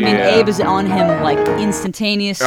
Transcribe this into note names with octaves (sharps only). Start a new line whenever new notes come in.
C#2 B2 F#5
F#5
C#2 B2
F#2 D#3
F#2 D#3 F#5
E5
D#5
D#2
D#3 G#4
G#4
D#2 D#3 A#4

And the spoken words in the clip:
I mean, Yeah. Abe is on him like instantaneously.